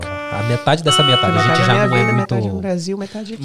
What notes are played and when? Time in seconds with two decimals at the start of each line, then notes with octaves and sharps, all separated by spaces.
0.04 D4
0.88 F#4 E6 F#7
1.37 F#5 D#6 A#6
1.93 A3 G#5 C#7